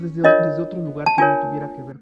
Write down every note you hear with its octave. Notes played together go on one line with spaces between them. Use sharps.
D4 F4 A#4 C#5 D#5
A5
D4 F4 A#4 C#5 G#5